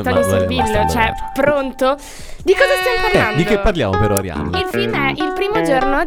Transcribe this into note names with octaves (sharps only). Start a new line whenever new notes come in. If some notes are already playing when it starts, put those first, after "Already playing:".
C#5
G5 A5
F#4
G#4
D2
F#4
A#2
C#2
F#4
E3
G4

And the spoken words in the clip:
Tony Servillo, cioè pronto? Di cosa stiamo Eh, parlando? di che parliamo però Arianna? Il film è Il primo giorno